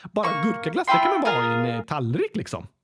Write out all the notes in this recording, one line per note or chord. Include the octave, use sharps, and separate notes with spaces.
A#3 C#6
E4 F4 G5 C6
F4 G#4 A#4 F6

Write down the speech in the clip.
Bara gurkaglass, det kan man bara ha i en eh, tallrik liksom.